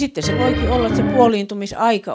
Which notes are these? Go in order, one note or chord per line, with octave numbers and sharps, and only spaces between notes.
G2 D3 D#4 A#4 C5 C6
D2 G5 D#6
E4 C6 D6
G#2 C3 G#3 C#4 D4 F#4
D4 D5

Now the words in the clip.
sitten se voikin olla, että se puoliintumisaika